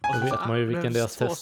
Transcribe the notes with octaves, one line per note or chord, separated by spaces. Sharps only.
G#5
F#6
G5
D6